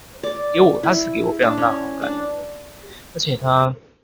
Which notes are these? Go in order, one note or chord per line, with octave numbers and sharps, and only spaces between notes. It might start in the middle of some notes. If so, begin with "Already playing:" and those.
D5
E4
D4
C#4
D4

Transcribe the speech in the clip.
给我，他是给我非常大好感的，而且他